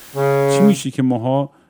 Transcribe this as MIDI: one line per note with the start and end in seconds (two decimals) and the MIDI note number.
0.16 0.75 49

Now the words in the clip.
چی میشه که ماها